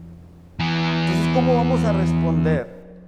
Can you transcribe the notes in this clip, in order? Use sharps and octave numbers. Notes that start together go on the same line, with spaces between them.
E2 E3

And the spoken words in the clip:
Entonces, ¿cómo vamos a responder?